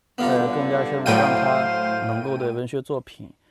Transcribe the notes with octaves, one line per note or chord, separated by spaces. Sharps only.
G2 D3 B3 F4 A#5
A2 F#3 C5 D5 F5 G5 D#7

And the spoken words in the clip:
呃，更加深入，让他能够对文学作品